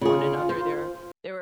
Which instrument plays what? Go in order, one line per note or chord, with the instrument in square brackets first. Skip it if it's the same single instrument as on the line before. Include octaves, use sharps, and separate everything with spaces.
[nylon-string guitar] C#3 G#4 [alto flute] F4
[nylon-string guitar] C5